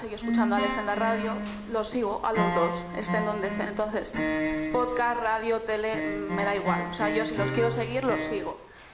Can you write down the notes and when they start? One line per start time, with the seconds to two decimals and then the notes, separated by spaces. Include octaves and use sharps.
0.21 A#3
0.57 C4
0.92 G#3
2.35 F3
3.07 F3
3.43 G#3
4.14 D#3
5.93 D#3
6.29 F3
6.65 F3
7.00 D#3
7.37 C3
8.08 D#3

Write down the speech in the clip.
seguí escuchando a Alex en la radio, los sigo a los dos, estén donde estén. Entonces, podcast, radio, tele, mm, me da igual. O sea, yo si los quiero seguir, los sigo.